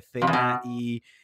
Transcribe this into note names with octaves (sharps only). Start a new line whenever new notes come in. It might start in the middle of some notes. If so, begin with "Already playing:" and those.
F2
E2
B2